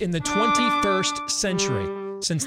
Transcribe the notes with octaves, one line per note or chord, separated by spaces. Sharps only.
D4 D6
G3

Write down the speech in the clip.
in the 21st century since